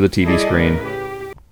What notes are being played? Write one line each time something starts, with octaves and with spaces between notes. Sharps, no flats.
G3 E4 G#4 A4 D5 D#5
A2 C#3 A#4 B4
G4